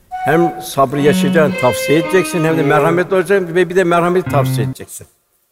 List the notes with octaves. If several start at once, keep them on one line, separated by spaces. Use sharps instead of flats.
F#5
F#3
C5
D#4
C#3
C3